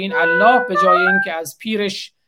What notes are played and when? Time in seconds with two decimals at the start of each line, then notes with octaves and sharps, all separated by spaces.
0.12 B4
0.75 D5
0.86 D#5
0.96 F5
1.07 G5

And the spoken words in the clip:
این الله به جای اینکه از پیرش